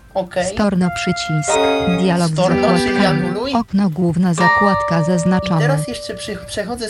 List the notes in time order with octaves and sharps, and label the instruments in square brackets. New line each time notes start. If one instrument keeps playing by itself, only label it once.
[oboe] F5
[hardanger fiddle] C#4 D#6 [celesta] G4 A4 [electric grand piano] D#5 F#5 A#5
[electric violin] B3 G4
[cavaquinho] D5 A#5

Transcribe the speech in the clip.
Ok. Storno przycisk. Dialog Storno, czyli anuluj. Okno główna zakładka I zaznaczone. teraz jeszcze przy, przechodzę